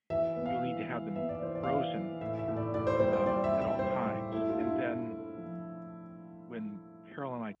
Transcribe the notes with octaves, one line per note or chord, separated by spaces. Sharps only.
E3 E5
B3
F5
E3
E3
B3 E5
D5
E3 C5
D5
F5
E3 E5
E3
A2 E5
E5
A2
D5
A2 D5
C5
G3 C5
C5
G3 D5
E5
C4
E5
G3 C5
A2
A3 E4
F4
D3 E4
F4
D3
A3
F3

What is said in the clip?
you'll need to have them frozen uh, at all times. And then when Carol and I